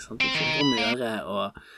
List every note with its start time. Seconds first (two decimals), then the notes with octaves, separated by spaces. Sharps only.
0.21 C4
0.35 D#3
0.61 B5
0.77 A#3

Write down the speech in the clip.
sant. Det blir fort om å gjøre å